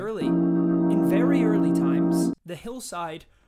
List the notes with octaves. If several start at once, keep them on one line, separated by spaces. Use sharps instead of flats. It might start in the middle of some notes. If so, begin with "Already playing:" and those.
F3 A#3 C#4 D#4 E4 G4